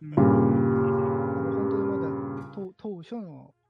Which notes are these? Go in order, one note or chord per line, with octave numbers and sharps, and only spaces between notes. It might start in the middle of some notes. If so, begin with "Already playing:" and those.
G2 A#2 C#3 G3